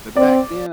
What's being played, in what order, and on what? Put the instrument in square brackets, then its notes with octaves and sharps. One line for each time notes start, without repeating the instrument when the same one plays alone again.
[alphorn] C4 [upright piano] D5